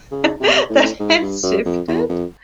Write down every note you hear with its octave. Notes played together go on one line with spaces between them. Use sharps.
C#3
C3
A2
G#2
G2
F#2
F2
E2
F2